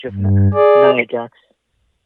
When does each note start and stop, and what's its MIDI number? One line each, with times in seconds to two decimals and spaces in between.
0.10 0.48 43
0.54 0.91 68
0.54 0.91 74